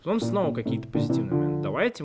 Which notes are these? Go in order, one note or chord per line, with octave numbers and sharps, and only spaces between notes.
A#2
A#2
A2 C3
A#2 D3
C3 E3
D3 F3